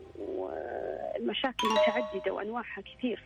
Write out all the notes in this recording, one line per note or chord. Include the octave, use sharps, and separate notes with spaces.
B5
C#6
A5
D#5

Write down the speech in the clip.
والمشاكل متعددة وأنواعها كثير.